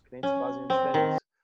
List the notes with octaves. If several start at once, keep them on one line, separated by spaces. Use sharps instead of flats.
C#4
C4
D#3